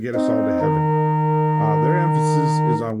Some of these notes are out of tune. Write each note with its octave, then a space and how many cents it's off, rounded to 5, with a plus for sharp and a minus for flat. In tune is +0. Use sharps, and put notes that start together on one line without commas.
C4 +0 D#4 +0
D#3 -15 A#4 -20